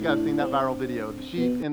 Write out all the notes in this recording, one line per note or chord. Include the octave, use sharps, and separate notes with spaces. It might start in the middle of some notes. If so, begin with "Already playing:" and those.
Already playing: A2
D4
C4
B2 B3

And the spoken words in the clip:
guys seen that viral video? The sheep in